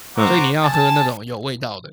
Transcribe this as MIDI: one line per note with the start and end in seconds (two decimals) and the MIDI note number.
0.17 0.49 72
0.17 0.49 78
0.17 0.49 82
0.17 0.49 85
0.17 0.49 86
0.63 1.08 80
0.63 1.08 81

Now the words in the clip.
嗯、所以你要喝那种有味道的。